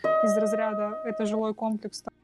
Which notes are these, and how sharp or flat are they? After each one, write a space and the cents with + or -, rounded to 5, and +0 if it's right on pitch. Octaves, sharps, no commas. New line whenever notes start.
D#5 +25